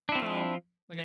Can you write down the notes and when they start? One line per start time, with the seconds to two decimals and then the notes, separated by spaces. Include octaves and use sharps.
0.09 D4
0.12 E4
0.15 C4
0.19 F4
0.22 F3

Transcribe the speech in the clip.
No. like Nah.